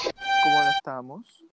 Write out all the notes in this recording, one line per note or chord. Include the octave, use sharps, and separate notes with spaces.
G5